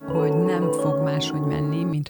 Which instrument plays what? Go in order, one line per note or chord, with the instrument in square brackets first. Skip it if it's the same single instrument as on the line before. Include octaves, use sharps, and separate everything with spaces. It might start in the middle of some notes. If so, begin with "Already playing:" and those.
Already playing: [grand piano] D#3 A3 C#4
[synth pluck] B4
[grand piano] F#3 [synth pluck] A4
[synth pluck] A4
[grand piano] D#3
[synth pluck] A4
[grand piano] A3 [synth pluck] B4
[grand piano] C#4 [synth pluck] C#5
[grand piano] F#3
D#3
A3
C#4